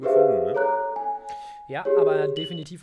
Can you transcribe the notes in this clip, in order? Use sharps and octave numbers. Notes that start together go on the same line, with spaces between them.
G4 G#4 B4 C5 E5 F5
A4 C#5 A#5 F#6
G#5
G4 G#4 C#5
F#7